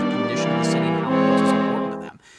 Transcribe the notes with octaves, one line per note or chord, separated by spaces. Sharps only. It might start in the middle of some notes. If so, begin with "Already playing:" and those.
Already playing: D#3 G3 B3 D4 D5
E3 G3 A#3
E3 G#3 C4 C#5